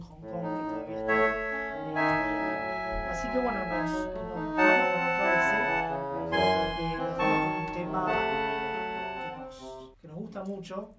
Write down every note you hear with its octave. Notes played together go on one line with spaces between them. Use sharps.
A2
D#4
A2
A2
A3 C#5 E5
A3
C#4
D#3
D#4 E5 G#5
A2
F#3
F#3
A2
C4
F#3
A2
D#4
F#3
A3
D#4
F#3 F#5 A5
C4
C4
E4
C#3
E3
C#3
E2
F#2 G#5 C6
E3
E3
C4
D#3 A5 C#6
F#3
D#3
C3
A3 F#5 A5
C#3
A3
F#3
C3
C4
C4
C3